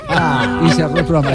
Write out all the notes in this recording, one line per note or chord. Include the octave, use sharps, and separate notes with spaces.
B3 G4 G5 F#6